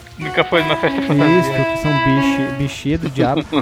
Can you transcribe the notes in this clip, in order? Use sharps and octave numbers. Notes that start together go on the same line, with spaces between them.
F#4
E4
C#4
E4
E4
E4
C#4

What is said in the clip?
Nunca foi numa festa fantasia. Isso, que são biche, bichinha do diabo.